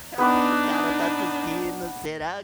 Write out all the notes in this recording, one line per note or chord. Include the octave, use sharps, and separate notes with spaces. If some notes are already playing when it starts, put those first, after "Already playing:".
B3 D4 D#4 B4 D6